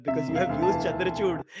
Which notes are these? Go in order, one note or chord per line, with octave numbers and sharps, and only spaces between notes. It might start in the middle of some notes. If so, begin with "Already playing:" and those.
C3 E5
E1
F5
D2
A5
E3